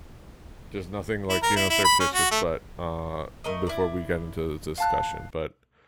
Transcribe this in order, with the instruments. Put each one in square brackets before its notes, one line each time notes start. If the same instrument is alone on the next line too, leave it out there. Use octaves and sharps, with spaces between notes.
[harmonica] E4
A#4
E4
E4
B5
C#4
F#4
A3
[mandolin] A3 A#4 D#5
E4 D5
F5 A5 F#6